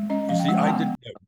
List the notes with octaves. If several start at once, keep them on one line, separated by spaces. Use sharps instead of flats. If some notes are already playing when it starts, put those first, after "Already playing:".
Already playing: G#3
C#4 D#5
F3 F5
G5
G#3 F#5
B3 G5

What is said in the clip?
You see, ah. I didn't know.